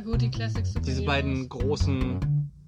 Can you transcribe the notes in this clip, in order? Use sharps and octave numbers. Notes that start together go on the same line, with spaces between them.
B2
A2
F#2
E2
G2
F#2
F#2
D3